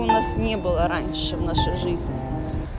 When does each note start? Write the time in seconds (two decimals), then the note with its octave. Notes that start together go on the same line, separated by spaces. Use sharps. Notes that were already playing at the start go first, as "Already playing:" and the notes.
Already playing: F3
0.09 D#2 A5
0.34 D#2
0.58 D#3
0.83 D#3
1.08 D#3
1.33 D#2
1.58 C3 A5
1.82 C#2
2.08 C3
2.32 D#3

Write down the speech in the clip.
у нас не было раньше в нашей жизни.